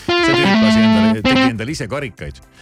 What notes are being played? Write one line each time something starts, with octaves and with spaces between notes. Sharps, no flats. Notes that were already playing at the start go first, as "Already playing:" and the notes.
F4
E4
F4
G3
A3
C4
C4